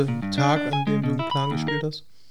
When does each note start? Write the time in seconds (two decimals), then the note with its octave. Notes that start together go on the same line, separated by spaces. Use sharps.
0.08 A#2
0.22 G2
0.38 D4
0.56 D4
0.73 G#5
0.87 G#3
1.04 B2
1.19 E4
1.31 B5
1.51 D#2
1.68 A#4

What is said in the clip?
letzte Tag, an dem du im Clan gespielt hast?